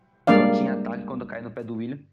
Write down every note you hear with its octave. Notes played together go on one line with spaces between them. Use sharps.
G3 G#3 A#3 D4 D5 F5